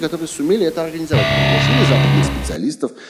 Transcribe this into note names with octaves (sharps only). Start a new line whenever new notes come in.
C#2 E5